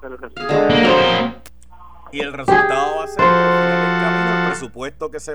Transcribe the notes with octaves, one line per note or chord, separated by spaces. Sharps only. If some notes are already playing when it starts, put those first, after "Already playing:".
G#4 F5
D3 G#3
A#3
F#3 A#3 C4 C5 D#5
G4 G#4
F3 F#4 A4 C5